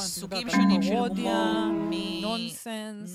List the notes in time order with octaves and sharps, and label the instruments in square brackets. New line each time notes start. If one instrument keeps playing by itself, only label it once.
[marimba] G3 A3 C#4
[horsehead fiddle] G#3 E4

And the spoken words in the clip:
סוגים שונים של הומור. מ... נונסנס.